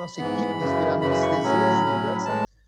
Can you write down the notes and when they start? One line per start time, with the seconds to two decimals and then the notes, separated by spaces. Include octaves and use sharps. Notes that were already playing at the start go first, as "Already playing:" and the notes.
Already playing: B5
0.18 G#2 E3 B3
0.60 F#2 C#3 E3
1.01 F#2 C#3 E3 B5
1.11 B5
1.22 C#6
1.32 B5
1.43 A2 F#3 C#4
1.84 A2 F#3 C#4
2.25 A2 E3 G#3 A5